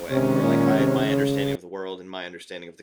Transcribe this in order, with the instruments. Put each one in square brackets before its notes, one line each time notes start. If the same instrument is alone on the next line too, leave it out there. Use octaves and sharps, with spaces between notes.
[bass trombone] C3 [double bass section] D#3 G#3 C#4
[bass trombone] A#2
C3
C#3